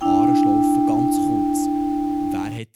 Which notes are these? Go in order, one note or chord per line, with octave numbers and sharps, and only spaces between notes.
D4 E4 G5